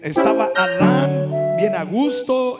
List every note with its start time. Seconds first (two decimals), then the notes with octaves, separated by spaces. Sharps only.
0.16 C#4 E4 G4 C5
0.55 C#5 F6 G6 A#6
0.80 D3 F#3
1.31 E5
2.03 B4